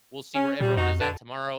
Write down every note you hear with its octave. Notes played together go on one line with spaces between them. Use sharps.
C#4
A#2 G3
F2 D#4 F#4
D3 D4 B4